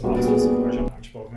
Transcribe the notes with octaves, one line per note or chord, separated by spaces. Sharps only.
A#2 G3 B3 D4 F#4
G#4